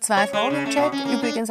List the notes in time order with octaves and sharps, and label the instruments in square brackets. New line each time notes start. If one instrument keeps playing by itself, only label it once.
[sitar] C#5
G#3
C#3
A3
B2
C#4
A#3
D4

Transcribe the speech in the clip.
zwei Fragen im Chat. Übrigens